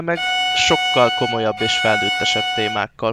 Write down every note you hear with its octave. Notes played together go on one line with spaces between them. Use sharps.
F#5
F#5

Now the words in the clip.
meg sokkal komolyabb és felnőttesebb témákkal